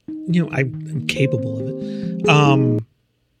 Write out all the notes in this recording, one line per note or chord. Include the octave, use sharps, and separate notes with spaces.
D#4
D#3
D#3
D#3
A#3
C5
C4
G4
G#3
F3
G#4
D#4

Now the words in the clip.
you know, I, I'm capable of it. Um,